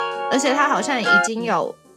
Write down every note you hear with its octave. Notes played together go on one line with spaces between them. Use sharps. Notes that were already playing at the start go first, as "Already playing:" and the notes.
Already playing: F#4 A#4 C#5 G#5
C4 D#4 F#4
F4 C5 F5 G#5